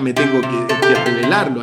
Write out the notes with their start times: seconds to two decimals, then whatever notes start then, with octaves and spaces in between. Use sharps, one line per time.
0.16 C3 G4
0.43 C3
0.69 C3 A4
0.82 G4
0.95 C3 F4
1.06 G4
1.23 C3